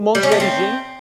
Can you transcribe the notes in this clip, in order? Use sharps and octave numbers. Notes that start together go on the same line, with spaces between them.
G3
C#4
A3
C4